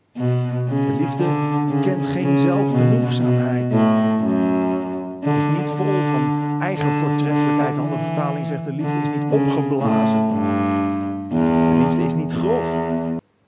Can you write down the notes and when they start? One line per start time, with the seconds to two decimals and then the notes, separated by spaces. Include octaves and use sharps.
0.17 B2
0.68 C#3
1.19 D3
1.69 C#3
2.20 C#3
2.71 B2
3.21 B2
3.72 A2
4.23 F#2
5.24 D3
5.75 D3
6.76 D3
7.28 D3
7.79 E3
8.80 D3
9.30 C#3
9.81 A2
10.32 G2
11.33 E2
12.35 E2